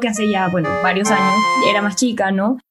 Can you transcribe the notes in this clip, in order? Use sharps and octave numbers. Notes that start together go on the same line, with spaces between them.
D#5
G#4 D5
D3 A4 G5 C6
F3